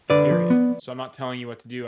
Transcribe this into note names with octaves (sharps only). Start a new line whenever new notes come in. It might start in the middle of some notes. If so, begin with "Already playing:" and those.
D3 B4 D5
F3
B3